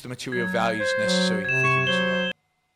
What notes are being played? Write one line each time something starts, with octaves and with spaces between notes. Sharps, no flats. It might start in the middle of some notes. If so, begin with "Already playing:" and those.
F#3 G#6
C5
F#3
C3 G#6 E7
C#6
F#3 C5 G7